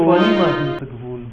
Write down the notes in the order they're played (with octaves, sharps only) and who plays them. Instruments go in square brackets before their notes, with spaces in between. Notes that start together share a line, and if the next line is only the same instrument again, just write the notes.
[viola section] D#4 F4